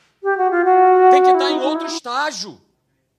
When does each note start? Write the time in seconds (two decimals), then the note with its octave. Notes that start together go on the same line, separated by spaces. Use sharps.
0.23 G4
0.38 F#4
0.51 F4
0.65 F#4
1.34 E4
1.48 D#4
1.62 D#4
1.75 E4